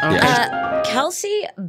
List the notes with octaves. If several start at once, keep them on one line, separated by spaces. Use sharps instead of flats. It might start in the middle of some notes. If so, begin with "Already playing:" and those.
Already playing: G#5 G#6
G#5 G#6
G5 G6
F5 F6
D6
D#5 D#6